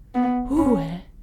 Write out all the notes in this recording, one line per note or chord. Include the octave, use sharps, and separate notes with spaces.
B3
C#4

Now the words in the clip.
uh,